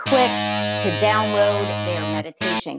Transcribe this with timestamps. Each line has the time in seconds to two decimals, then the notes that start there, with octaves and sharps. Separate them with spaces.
0.06 G#2
2.41 A2